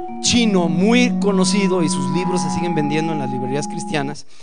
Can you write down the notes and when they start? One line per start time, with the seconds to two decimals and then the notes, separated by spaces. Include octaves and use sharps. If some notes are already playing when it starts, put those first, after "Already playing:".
Already playing: F4 F#5
0.08 A#3
0.25 F#3
0.41 F#3
0.59 F#3
0.75 F4
0.91 F#3
1.07 F#3
1.24 F4 B5
1.41 F4
1.57 F4 B5
1.73 F4
1.90 F4 B5
2.07 B3
2.12 G#5
2.23 F4 A#5
2.40 F4 F#5
2.56 G#3 G#5
2.73 G#3
2.89 F4
3.06 F4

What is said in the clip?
chino muy conocido y sus libros se siguen vendiendo en las librerías cristianas,